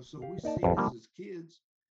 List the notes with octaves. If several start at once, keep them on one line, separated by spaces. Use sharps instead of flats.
G4 F5
A#3 D#4 D5 A5
A1 F2
F3 G3 A#3 D4